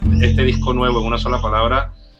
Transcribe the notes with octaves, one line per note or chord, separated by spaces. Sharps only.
F1 A3